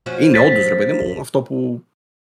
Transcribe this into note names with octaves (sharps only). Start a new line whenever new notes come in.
F3 C#4 F#4
A6 B6